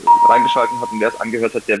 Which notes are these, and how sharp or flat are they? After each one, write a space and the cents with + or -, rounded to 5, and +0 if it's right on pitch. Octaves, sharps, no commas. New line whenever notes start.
A#5 +25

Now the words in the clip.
reingeschalten hat und wer es angehört hat, der